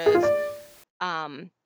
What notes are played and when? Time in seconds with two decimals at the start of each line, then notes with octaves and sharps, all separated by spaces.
0.06 G#4
0.14 F4
0.23 D5